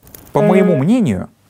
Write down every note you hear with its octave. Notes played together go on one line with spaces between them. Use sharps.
G#3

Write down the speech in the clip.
По моему мнению,